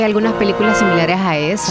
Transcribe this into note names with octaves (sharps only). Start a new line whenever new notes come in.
A#2 F3
C5 F5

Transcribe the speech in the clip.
hay algunas películas similares a esa.